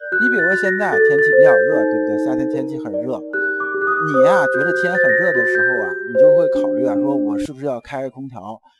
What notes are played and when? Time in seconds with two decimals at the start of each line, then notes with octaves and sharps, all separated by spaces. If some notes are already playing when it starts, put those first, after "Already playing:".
Already playing: A#4 D5 F#6 G6
0.12 F#4 F#6
0.39 A6
0.52 F#4
0.65 A#6
0.92 A4 A6
1.19 A6
1.33 C5
1.46 G6
1.72 D#4
2.13 D#4
2.53 A#4
2.94 D5
3.33 G4 F#6
3.60 D6
3.74 G4
3.81 F#6
3.87 D#6
4.14 C5 D#6
4.34 F#6
4.54 F#4 G6
4.74 G6
4.95 C5 A6
5.09 A#6
5.14 A6
5.34 F#4 A6
5.55 G6
5.76 G4
6.15 C5
6.55 D4
6.95 D4